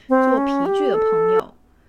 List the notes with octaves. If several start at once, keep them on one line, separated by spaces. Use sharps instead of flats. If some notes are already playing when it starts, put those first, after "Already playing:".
C4
C#4
G4
A4